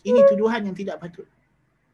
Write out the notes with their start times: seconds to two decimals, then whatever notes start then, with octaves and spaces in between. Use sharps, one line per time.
0.07 B4
0.18 C#5